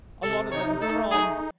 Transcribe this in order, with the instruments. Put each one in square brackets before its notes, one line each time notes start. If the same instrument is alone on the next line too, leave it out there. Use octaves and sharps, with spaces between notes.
[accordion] C3 [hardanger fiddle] A4
[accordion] D#4 [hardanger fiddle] C#5
[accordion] A3 [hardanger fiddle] A4
[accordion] D#4 [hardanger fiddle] G#4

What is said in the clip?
a lot of them, from